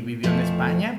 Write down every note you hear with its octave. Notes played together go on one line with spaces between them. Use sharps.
F2 E3 F3 A3